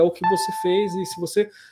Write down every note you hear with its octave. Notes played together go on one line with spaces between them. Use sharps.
A5